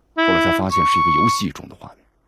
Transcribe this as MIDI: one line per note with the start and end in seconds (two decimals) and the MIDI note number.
0.18 0.58 64
0.72 1.39 85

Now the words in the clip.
后来才发现是一个游戏中的画面。